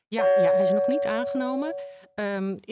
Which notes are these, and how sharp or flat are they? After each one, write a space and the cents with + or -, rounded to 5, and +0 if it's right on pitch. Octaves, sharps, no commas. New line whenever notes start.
C#5 +25 F#5 +0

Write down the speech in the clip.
Ja, ja, hij is nog niet aangenomen. Um,